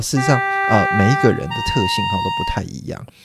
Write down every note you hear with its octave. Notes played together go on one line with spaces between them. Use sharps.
G4
A#5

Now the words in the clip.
事实上呃，每一个人的特性哈都不太一样